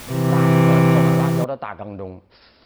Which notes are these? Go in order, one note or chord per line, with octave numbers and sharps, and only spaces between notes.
C3 E3